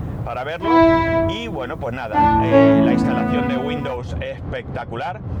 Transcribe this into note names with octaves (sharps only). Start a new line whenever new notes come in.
E4
A2 E3 D4
C#4
B3